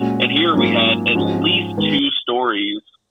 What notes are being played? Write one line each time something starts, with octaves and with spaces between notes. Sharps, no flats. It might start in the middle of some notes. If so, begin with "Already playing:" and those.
Already playing: A#2 G#3 C#4 F#4
G#2 F#3 A#3 C#4 F4
G#2 F3 G#3 C#4 F#4
D#3 G#3 B3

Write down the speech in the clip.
And here we had at least two stories